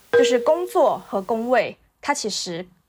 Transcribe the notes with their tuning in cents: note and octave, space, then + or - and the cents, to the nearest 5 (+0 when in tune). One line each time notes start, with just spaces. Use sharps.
A#4 +35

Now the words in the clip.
就是工作和工位，它其实。